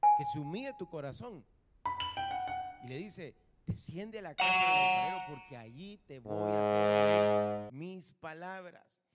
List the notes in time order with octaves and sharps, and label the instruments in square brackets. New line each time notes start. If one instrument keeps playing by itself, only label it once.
[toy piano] G#5
[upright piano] B5
F#7
G5
F#5
F#5
[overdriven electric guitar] F#5 A#5
[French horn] G#2